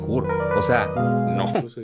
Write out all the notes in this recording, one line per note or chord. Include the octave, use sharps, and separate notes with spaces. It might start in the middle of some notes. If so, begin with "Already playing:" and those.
Already playing: F2 D#3 F#3 A#4
B4
A#4
D5
B4
D#5
B2 G#3 F5